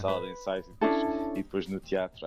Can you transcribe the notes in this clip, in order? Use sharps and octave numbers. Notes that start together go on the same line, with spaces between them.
B4
C#4 D4 E4 A4